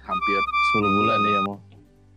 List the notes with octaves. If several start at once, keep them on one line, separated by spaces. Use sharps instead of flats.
D#6
D6
D#6
D6
D#6